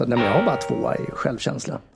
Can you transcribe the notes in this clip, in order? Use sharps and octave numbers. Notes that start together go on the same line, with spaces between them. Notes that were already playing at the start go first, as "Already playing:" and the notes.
A#4 B4 C#5 G5 A#5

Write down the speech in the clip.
Att nej, men jag har bara tvåa i självkänsla.